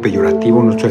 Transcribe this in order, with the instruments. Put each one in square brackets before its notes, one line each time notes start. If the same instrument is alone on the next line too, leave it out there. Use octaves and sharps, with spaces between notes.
[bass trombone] A3 [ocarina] G4
[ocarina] F4